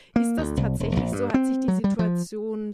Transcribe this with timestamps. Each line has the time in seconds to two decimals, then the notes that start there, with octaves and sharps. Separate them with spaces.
0.16 A#3
0.38 D2
0.57 C2
0.80 E1
0.96 A#1
1.12 G2
1.34 C4
1.68 F#3
1.84 G3
1.99 F3